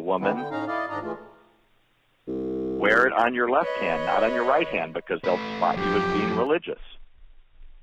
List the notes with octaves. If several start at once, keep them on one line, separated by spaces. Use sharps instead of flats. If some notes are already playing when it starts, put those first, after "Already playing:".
D#3 E3 B3 C4 D4 E4
D3 G5
A2 C#4 D#4 F5 A#5
E4 D5 D#5 F5
G#2 D#3 D4 D5 D#5 A#5
E3 G#3 A3 F4
C2
B4 C#5 D#5
A3 B4
F#2 F3 G4